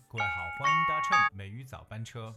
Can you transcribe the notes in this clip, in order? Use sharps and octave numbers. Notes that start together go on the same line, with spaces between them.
G#5 F6 C#7 F7
C#6 A#6 C#7 F7
G#5 D#6 G#6 C#7 F7